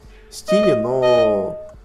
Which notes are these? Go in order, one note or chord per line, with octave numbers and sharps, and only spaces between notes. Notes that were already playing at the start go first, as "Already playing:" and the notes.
D#5
D#5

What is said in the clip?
стиле, но